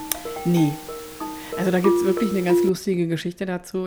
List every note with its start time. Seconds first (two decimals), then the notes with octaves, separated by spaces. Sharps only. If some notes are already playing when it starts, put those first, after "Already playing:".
Already playing: D#4
0.15 F5
0.25 A#4
0.36 G5
0.57 D#4 G5
0.89 A#4
1.20 D#4 D#6
1.53 A#4
1.84 F4 D6
2.17 A#4
2.49 F4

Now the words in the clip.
Nee. Also da gibt es wirklich eine ganz lustige Geschichte dazu.